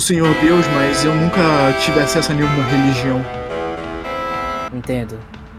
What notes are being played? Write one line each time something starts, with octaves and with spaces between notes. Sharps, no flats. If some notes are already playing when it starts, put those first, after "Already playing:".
B2 C4 E4
A3
B2
A3
C3 E4 G4
G3
C3
C3
B2 F4 A4
B2 E4 G4
B2
B2
E2
E2
E2 C4 E4
E2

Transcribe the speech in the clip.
Senhor Deus, mas eu nunca tive acesso a nenhuma religião. Entendo.